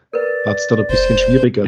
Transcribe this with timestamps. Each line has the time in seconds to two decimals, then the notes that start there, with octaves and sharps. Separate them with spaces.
0.13 A#4 B4 D5
0.89 F1 C5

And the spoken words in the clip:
hat es dann ein bisschen schwieriger.